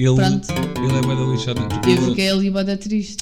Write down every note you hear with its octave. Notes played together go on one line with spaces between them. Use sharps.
F3
C3
D3
B2
A2
A2
G#2
G#2
B2
C3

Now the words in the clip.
Ele, Pronto, ele é bué da lixado, porque eu ele, fiquei ali bada triste.